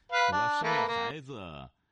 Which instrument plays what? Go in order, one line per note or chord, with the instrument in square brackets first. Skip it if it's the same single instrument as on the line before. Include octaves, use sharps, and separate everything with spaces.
[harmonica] B4 F5
D4
A3 A#3 B4
A#3